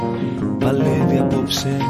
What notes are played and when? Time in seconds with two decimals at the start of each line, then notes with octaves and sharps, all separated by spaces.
0.02 A#2 G3
0.22 C3
0.41 G#2 C4
0.61 F2 C#3
0.80 D#3 G3
1.00 C3 F3
1.20 C#3 C4